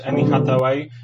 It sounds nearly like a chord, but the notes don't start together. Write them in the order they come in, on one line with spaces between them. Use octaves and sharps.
C4 D3 B2 F#3